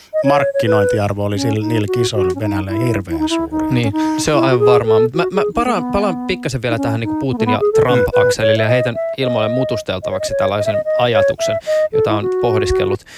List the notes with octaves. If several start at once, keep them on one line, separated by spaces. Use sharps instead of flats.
D#5
C#5
C#5
B4
C#4
D#4
F#4
F#4
C#4
D#4
E4
E4
D#4
E4
D#4
C#4
D#4
E4
F#4
G#4
B4
A4
F#4
G#4
D#4
A3
B3
D#4
C#4
D#4
B3
A3
B3
G#4
A4
B4
B4
C#5
E5
D#5
E5
D#5
D#5
C#5
D#5
C#5
D#5
E5
D#5
D#5
C#5
E5
D#5
A4
E4
F#4